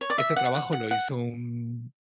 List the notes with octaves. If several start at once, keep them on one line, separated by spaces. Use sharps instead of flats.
C#5
D5
E5
F#5
F#5
F#5
F#5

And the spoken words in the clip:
este trabajo lo hizo un,